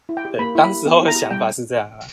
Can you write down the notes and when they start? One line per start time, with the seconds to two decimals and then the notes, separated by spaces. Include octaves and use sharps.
0.09 E4
0.17 G5
0.25 G4
0.39 A#3 B5
0.55 E4
0.63 B5
0.70 G4
0.86 B3
1.01 E4
1.08 A#5
1.16 G4
1.31 G3 G5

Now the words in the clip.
对，当时候的想法是这样啊。